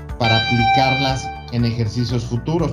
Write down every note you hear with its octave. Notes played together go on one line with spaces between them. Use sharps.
G5